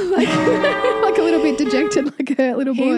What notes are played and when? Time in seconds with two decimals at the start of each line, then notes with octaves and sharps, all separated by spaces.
0.24 B2 F#3 D#4
0.55 A2 G4
1.65 G#4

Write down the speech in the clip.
Like like a little bit dejected, like a little boy.